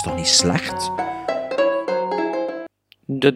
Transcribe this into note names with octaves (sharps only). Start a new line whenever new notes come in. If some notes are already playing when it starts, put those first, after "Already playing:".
Already playing: G#5
C4
C4
F#3
E4 F#5
C4 E5
C5
E4 C#5
F#3 C5
G#4
E4
C5
E4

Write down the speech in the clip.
toch niet slecht? Dat